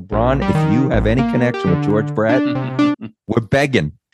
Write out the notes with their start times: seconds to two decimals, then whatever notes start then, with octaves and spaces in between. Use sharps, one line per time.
0.12 A#1
0.42 G3
0.55 D#3
0.94 A1
1.19 A#3
1.54 G4
1.67 D3
2.29 D4
2.55 C3
2.79 D4